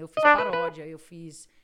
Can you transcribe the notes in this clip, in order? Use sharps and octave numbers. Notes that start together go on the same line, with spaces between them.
D#5
D4 D5
B4
B4